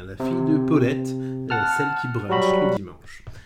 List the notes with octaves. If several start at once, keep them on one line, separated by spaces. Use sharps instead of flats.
C3
F#5 A5 F6
F#3 G3 F#4 B5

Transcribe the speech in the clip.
la fille de Paulette, euh, celle qui brunch le dimanche.